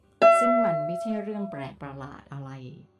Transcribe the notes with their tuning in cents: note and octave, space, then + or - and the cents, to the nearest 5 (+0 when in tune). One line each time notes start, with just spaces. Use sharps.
E5 +35